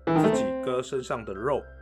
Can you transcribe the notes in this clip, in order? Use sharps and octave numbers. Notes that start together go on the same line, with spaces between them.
E3
D#3
A3
C4